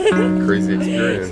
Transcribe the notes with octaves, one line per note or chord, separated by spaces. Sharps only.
F#3 D#4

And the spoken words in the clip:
Crazy experience.